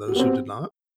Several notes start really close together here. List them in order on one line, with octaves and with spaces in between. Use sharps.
F#4 G4 B3 C4